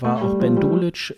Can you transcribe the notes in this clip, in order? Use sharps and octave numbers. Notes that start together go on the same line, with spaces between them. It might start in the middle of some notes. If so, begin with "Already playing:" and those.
A3
G3
F3
G3